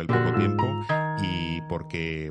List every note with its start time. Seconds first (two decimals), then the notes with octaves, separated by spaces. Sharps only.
0.09 A#2 D3 F3 F#4 G4
0.34 G#2 F4 E6
0.59 A#5
0.89 D#3 G#6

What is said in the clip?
el poco tiempo y porque